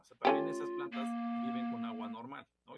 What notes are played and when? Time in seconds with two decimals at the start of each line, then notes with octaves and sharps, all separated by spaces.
0.25 A3 C#4 F4 G4
0.92 A#3